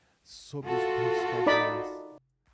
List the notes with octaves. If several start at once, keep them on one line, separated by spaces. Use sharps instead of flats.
F4 F#4 A4
D#4 D5 B5